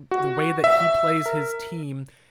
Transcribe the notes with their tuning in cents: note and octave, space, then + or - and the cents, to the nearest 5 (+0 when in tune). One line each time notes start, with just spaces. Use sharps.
F#4 +10
E5 +5
A#4 -15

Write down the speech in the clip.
the way that he plays his team